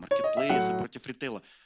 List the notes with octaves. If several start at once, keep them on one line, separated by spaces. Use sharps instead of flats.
C#5
D#5
E5
A2 F#3 F#5